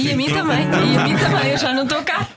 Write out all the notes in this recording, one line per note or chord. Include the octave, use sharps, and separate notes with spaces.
D3
F#3
E3
D3
C#3
B2
C#3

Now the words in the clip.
E a mim também. E a mim também, eu já não estou cá.